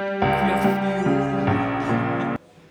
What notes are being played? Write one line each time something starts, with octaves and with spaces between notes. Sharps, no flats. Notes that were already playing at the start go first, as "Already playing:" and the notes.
Already playing: G3
C#2
G3
C#3
A#1
A#2